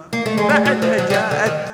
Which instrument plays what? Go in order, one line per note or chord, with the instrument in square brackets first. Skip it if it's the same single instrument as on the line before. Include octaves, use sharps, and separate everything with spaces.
[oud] A#3
A3
G#3
G3
F#3
F3
F#3
G3
F#3
D3
D#3